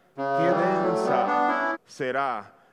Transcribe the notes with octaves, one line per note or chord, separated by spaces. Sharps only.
C#3
F#3
E3 G3
F#3 A3
G3 B3
B3 D4
C#4 E4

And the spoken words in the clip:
qué densa será